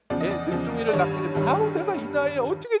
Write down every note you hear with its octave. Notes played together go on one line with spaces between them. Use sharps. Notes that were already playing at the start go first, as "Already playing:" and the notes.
E2 C#3 F3 D5
D#5
D5
E2 C#3 F3
D5
G2 D#3 G3 C#5
G2 D#3 G3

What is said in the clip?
얘 늦둥이를 낳게 돼서 아우 내가 이 나이에 어떻게